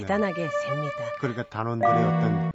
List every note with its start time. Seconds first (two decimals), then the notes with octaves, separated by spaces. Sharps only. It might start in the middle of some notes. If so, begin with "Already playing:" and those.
0.12 D5
1.81 E3 A#3 F#4 D5 F5 D6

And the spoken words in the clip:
대단하게 네. 셉니다. 그러니까 단원들의 어떤